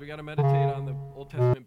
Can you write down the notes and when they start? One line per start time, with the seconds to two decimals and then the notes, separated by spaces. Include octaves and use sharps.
0.38 D3
0.42 C#3
1.37 B2